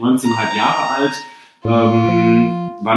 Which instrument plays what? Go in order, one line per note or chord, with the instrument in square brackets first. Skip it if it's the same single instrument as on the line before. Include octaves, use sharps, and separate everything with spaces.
[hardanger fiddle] A#5
[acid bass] A2 [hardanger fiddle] F4
[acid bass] F3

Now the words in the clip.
19,5 Jahre alt, ähm, war